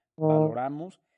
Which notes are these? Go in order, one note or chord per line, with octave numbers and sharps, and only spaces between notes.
D#3